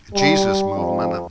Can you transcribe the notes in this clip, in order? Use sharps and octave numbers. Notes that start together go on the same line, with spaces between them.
G3
F2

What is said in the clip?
Jesus movement of